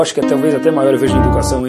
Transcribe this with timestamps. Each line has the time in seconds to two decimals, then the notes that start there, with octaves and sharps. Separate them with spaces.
0.22 C4 D#4
1.08 C#2 G2 D4